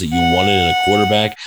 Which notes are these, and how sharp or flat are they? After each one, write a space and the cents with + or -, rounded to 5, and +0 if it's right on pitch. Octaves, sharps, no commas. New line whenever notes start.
F#5 -15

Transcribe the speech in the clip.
that you wanted in a quarterback.